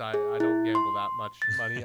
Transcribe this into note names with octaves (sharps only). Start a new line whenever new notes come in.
G#4
E4
C6
A6